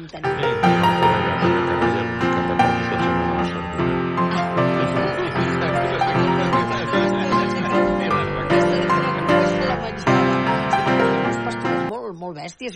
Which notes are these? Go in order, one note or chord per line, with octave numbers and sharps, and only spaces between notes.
F1 G4
A#4
F2 F3 G5
A#5
F1 A#5
F2 F3
A#2
F3 C4
A#2 G5
F3 C4
F2
C3 F3
F2 C6
F5
C3 F3 D5
D5
F1 D5
F2 C3 F3
D5
F1 F5
G5
F2 C3 F3
A#5
A#2 C6
G3 D4 F4
A#2 C6
G3 D4 F4
G1 D6
G2 F3 D4 F4
G1 C6
G2 F3 D4 F4
D2
C3 G3 C4 F4
D2 A#5
G5
C3 G3 C4 F4
A#4
A#2
F3 C4 F4